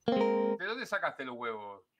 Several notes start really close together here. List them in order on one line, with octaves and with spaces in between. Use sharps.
A#3 C4 G#3 A#4